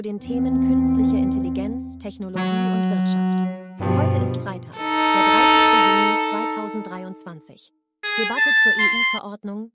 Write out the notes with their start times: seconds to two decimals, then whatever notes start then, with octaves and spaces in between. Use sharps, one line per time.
0.22 E2 C4
2.35 F#3
3.80 G2 B2 F3
4.78 D#4 A4
8.04 G#4
8.37 A5
8.79 C6